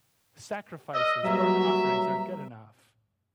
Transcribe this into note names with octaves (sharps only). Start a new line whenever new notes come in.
A#4 D5 D#5 E6
A#1 G2 F#3 E5 A#5